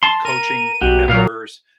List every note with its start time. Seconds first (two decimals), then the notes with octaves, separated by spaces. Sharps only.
0.03 A5 C6
0.25 A#4 D#7
0.81 B1 F#4 G4
1.08 A#2 F#3 B3 F5 F6